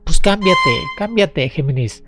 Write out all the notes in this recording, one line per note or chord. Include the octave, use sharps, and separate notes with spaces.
C6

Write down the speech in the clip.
pues cámbiate, cámbiate, Géminis.